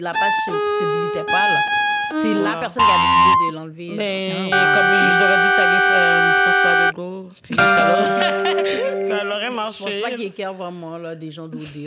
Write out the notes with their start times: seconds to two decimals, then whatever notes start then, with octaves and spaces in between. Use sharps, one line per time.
0.14 A5
0.51 G#4
1.28 G#5
1.69 G#5
2.13 D#4
2.79 F2 C6
4.52 G4 F#5
7.58 G3 F5